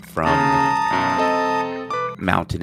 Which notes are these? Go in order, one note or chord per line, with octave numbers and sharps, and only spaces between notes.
D#2 C#3 A5 A#5 D#6
B1 F#2
C4 A4 D#5
B4 D6